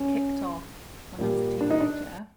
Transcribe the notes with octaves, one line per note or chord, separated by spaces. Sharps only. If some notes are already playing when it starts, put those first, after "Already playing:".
Already playing: C#4
A#2 G3
D4
D#4
D4